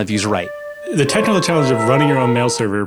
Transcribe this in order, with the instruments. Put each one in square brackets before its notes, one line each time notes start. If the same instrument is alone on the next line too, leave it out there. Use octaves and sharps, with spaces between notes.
[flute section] D5
[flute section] A4 C#5 C#6 [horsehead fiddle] C5
[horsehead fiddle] A#4 [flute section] E5 G#5 E6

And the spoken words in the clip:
of you's right the technical challenge of running your own mail server,